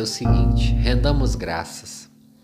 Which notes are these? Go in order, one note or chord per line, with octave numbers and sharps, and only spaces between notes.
G#1 A#2